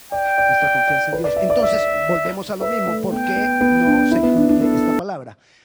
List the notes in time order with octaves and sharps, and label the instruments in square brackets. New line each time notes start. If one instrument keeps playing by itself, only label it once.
[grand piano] D5 [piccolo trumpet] G5
[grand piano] D5
D5
D5
B4
D5
E5
D5
[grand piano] D5 [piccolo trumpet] E5
[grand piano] B4 [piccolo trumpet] E5
[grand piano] A3
[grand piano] B3 [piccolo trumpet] G5
[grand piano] B3
B3
D4
E4
B3
D4
D4
[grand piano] B3 [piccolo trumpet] A4